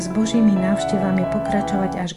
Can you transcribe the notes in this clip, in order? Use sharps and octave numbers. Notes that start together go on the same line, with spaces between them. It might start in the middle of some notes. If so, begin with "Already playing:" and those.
Already playing: C#2 E4
E4
C#3 E3
D5
C#2 E5
F#5
C#3 E3
E5
C#2 E5
G5
C#3 E3
F#5